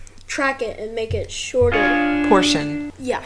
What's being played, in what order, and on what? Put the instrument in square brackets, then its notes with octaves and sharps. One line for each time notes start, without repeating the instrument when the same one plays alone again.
[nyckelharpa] D4 [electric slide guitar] F4 G#4 C#5